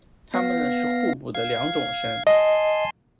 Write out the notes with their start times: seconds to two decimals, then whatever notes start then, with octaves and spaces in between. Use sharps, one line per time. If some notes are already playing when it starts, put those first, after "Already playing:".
0.34 B3 F5 A#6
1.35 F5 G#6
2.27 D#5 G#5 A5 C6